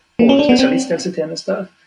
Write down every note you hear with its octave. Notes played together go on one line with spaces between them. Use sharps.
A#3
C#4
D4
B3
C4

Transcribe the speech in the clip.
både spesialisthelsetjenester,